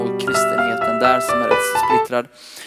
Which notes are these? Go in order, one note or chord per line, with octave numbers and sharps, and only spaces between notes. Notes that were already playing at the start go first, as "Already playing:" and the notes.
Already playing: B2 G3
F6
E5 E6
F5 F6
E5 E6
E5 E6
D5 D6
B4 B5
A5
B5
A4 A5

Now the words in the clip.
och kristenheten där som är rätt splittrad.